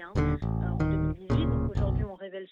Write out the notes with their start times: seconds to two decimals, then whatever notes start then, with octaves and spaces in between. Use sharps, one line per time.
0.15 D#1 D#2 G#2 D3
0.42 A1
0.79 D1 D#3
1.30 D1 A#2 C#3
1.75 F#1 B1